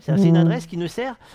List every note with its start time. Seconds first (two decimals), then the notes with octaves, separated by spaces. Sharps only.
0.08 D#3
0.16 G3
0.24 E3